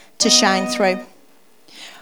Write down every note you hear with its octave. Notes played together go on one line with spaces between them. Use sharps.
B3 D#5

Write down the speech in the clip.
to shine through.